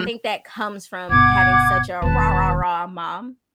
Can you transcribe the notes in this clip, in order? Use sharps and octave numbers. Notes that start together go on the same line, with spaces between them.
G1 B2 F#5 D6 G#6
E1 D#3 B4 A5